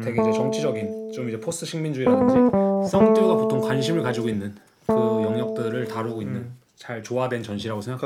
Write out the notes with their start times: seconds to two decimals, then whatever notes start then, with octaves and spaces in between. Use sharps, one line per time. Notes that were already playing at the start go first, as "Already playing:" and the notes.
0.18 A3
2.06 B3
2.14 C4
2.21 B3
2.28 C4
2.36 B3
2.53 G3
2.94 G3
3.00 A3
4.89 A3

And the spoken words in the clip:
되게 이제 정치적인 좀 이제 포스트 식민주의라든지 썽띠우가 보통 관심을 가지고 있는 그 영역들을 다루고 있는 잘 조화된 전시라고 생각해요.